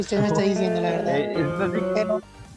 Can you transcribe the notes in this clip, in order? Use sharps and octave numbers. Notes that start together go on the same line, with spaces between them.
G#3
A3
F#3
G#3
F3
F#3